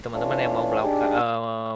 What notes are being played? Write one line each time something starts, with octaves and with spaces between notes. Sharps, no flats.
E3 A3 C#4 D4 F4
D4 D#4 G4 G#4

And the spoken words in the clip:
teman-teman yang mau melakukan eh,